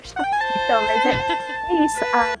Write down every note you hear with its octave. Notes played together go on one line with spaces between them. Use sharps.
F#5
G5
G#5
C5 A5
B4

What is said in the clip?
achar. Então, mas é, é isso. Ah,